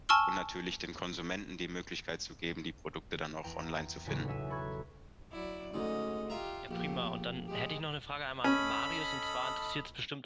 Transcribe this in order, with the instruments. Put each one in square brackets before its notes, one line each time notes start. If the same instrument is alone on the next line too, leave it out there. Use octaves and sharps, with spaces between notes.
[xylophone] G#5 A5 C#6 E6 F6 G7
[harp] E2 G5 A#5
B1 A2 C#3 F#4 B6
C#5 E5 G#5
A4 B5 C#6 F#6 G#6
[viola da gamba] F#3 E4 D5
[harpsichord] D2 G#2 [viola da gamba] C#4 D#5
[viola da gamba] F4 G4 [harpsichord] E5 A#5
[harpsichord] A#1 [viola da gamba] A3 B3 G4
[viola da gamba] G#3 G4
[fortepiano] C#4 [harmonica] A4 D#5 B5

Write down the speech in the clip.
und natürlich den Konsumenten die Möglichkeit zu geben, die Produkte dann auch online zu finden. Ja, prima. Und dann hätte ich noch eine Frage einmal an Marius, und zwar interessiert es bestimmt